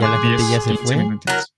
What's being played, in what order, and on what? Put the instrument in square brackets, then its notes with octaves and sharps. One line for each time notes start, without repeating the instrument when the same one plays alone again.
[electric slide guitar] G#4 [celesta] C6 D6 F#6
[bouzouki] F#3 A#4 [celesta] F#6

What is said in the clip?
Ya la gente 10, ya se 15 fue. minutitos.